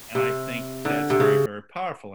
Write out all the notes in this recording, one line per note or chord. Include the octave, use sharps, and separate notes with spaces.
C3
D3
C3
C#3